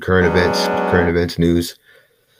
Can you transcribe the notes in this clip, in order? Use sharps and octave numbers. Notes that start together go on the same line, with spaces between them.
F#3 G#3 B3 C#4 D4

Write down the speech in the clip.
current events, current events news?